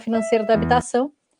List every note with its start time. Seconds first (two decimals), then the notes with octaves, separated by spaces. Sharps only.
0.14 E5
0.54 E2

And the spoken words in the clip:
financeiro da habitação,